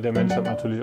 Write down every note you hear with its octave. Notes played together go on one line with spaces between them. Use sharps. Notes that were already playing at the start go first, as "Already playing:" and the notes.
F#3 B4 E5
D5 F#5
D2
D5 F#5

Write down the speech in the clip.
der Mensch hat natürlich